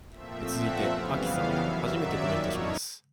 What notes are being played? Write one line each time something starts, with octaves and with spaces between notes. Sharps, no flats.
A#2 F3 A3 C4 E5
F#5
F2 C#3 E3 G3 B3 F5
F#2 D#3 F#3 E5
D5
A2 F3 A#3 D#4 C#5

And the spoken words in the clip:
え続いて、アキさん。初めてコメントします。